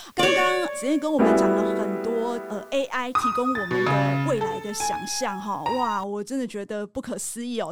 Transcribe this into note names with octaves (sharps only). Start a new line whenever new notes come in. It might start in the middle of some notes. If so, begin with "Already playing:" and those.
C#5 D5
G3 A3 B3 E4 F#4 G#4
D#6
A6
B2
C#3
A4
G#5
A#5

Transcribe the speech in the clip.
刚刚子燕跟我们讲了很多，呃，AI 提供我们的未来的想象哈，哇，我真的觉得不可思议哦。